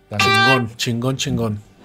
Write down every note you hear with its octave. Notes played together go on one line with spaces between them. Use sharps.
G4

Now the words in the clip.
chingón, chingón, chingón.